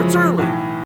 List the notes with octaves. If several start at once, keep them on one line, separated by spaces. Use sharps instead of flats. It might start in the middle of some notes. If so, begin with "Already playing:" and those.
Already playing: F#2 C#3 E3 F3 G#3 C#4
B1 A2 E3